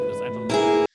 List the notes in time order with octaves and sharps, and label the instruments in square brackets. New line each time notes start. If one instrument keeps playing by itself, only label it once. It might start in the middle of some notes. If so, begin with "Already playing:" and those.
Already playing: [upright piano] B4
[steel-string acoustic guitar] A#3 E4 G#4